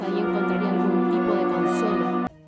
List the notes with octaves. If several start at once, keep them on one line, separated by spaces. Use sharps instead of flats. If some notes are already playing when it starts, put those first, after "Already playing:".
Already playing: F#3 B3 D4 F4
A#4
C#5
D#5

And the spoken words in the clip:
ahí encontraría algún tipo de consuelo,